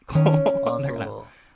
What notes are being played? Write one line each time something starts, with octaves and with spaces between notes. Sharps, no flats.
D#3 C#4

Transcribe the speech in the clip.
こあ、う、 だから。